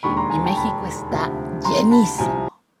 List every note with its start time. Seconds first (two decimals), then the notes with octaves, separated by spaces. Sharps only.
0.03 E1 D#2 D3 B5 C#6
0.17 A#5 C6
0.30 G#5 A#5
0.44 G5 A5
0.57 A5 B5
1.11 D2 C3 F3
1.64 A#5 C6
1.91 A5 B5
2.18 C2 C3 F3 G#5 A#5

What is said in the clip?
Y México está llenísimo